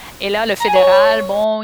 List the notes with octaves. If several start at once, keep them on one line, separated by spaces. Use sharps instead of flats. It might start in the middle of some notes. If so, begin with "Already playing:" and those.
A#5
G#5
C#5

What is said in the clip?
Et là, le fédéral, bon,